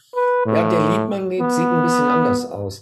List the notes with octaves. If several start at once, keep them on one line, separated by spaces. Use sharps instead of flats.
B4
A2
B3